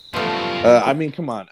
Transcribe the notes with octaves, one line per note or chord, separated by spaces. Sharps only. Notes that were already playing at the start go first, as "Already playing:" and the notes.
F#2 C#3 F3 G3 A3 B3 F4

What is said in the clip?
Uh, I mean, come on.